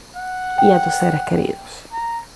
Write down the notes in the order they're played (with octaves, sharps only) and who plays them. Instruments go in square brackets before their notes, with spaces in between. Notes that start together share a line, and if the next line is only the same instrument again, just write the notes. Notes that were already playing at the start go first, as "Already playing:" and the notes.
[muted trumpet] F#5
[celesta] G5
[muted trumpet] A#5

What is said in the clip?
y a tus seres queridos.